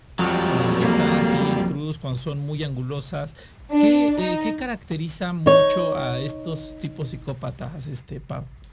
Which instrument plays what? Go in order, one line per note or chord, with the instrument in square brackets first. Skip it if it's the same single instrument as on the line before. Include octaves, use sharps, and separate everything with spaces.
[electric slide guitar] F2 [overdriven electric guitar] F#3 G3
[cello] A#3
[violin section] D4
D#4
[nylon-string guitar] D#4 C#5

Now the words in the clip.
Cuando está así en cruz, cuando son muy angulosas, ¿qué, eh, ¿qué caracteriza mucho a estos tipos psicópatas, este Pau?